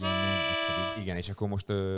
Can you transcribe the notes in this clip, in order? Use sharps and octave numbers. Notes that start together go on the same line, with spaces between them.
E4 D5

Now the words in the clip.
ilyennél egyszerűbb. Igen, és akkor most,